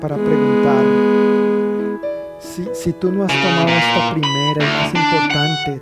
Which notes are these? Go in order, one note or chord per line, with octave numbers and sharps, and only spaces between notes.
G#3 B3
C#3
A#2
B5
D2
D4
F#5